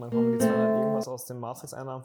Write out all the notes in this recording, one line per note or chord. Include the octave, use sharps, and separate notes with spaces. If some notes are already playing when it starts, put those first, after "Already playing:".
A#3
A3 C4